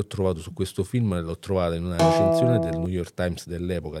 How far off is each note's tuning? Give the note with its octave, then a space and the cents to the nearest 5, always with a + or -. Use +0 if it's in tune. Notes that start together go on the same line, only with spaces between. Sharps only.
E3 +0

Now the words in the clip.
ho trovato su questo film l'ho trovata in una recensione del New York Times dell'epoca,